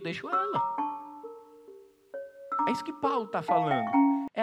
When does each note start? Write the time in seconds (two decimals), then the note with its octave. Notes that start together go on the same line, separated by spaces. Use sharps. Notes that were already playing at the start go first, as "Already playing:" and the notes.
Already playing: G4
0.32 C#5 C#6 E6
0.55 A#5 D6
0.78 D4 A5 C#6
1.24 A#4
1.68 G4
2.14 C#5
2.52 E6
2.59 D4 A#5 D6
3.04 A#4
3.48 E4 F5 A5
3.71 E5 G5
3.87 C#6
3.93 C#4 G5 A#5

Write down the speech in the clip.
deixo ela? É isso que Paulo está falando. É